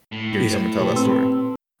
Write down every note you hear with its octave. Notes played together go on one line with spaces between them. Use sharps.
A2
A#2 G4 B4 A5
C4 C6 E6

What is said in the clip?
hearing Yeah. someone tell that story.